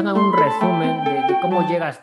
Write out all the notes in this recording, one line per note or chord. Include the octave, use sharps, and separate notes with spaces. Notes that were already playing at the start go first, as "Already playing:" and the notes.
Already playing: E4
A3 C6
B5
A4
A5
A3 G5
C4
A4
F#4
F#3 A5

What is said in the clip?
hagan un resumen de, cómo llegas